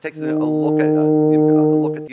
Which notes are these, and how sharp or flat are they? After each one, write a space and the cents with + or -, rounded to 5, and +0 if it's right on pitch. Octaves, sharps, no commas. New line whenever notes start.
D#3 -25